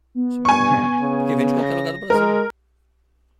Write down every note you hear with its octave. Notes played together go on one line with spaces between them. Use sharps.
B3
G2 G#5 C#6
C#3
A#6
G#3 A#4